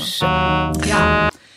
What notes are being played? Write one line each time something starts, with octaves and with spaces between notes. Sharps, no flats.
D#2 F#3
D#3
D#2
E1 G#3